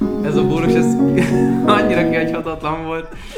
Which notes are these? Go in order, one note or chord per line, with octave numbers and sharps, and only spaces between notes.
F#3 G#3
C#3 F#3
F#3 A#3
C#3 A#3 C#4
F#3 A#3
A#2 B3 D#4
E3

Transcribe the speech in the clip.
Ez a bólus, ez annyira kihagyhatatlan volt.